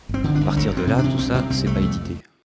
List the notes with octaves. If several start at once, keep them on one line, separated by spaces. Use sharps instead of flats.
G1 C4
D3
D4
G1
G1 A3
F2
C4
C3
D4
C3
C2 C4
C3 C4
C2 C4
C2 A3
F2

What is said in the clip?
À partir de là, tout ça, c'est pas édité.